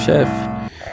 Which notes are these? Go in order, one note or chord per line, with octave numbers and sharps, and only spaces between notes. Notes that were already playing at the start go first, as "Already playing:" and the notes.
Already playing: C2 A2
C2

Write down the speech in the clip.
Chefe,